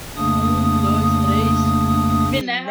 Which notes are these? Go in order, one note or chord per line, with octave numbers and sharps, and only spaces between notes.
F2 C#3 A3 A#3 D4 D#6